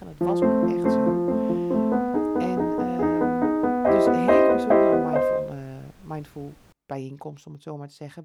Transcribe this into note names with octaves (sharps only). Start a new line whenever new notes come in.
F3
A3 C4
F3
A3 C4
F3
A3 C4
F3
A3 C4
B3
D#4 G#4
B3
D#4 G#4
B3
D#4 G#4
B3
D#4 G#4
B3
E4 G4 C5 D#5
B3
E4 G4 C5 D#5
B3
E4 G4 C5 D#5
B3
C5 D#5